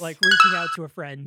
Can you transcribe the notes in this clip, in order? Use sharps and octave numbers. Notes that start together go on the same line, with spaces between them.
G#6
F#6
E6